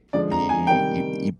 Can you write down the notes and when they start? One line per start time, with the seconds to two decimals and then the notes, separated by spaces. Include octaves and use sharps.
0.13 D3 F3 G#3 D5
0.31 A#5
0.49 G#5
0.67 C3 D#3 G3 G5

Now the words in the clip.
y,